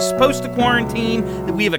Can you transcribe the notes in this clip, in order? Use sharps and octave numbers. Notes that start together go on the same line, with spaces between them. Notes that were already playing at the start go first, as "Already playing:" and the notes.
Already playing: F#3 C#5 E5
B2
C#2
F#3
E3